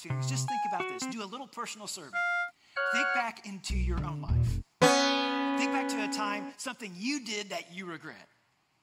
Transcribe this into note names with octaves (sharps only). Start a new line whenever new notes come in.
C3
G#5
F#4
C4
F5
C#5 F#5 F6 F#6
B1
D3
D#2 A#2
F1
B3 C#4